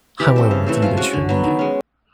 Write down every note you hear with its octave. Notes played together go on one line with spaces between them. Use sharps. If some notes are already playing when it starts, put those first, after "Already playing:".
E3 G4
A3 C4
C#3
E3 A3 C4
F3 F4
G#3 C#4 F#4
D3
F#3 B3
D#3
G#3 C#4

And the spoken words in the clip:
捍卫我们自己的权利的。